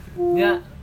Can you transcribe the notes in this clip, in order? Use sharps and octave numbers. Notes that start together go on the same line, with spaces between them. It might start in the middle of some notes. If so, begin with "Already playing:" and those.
F4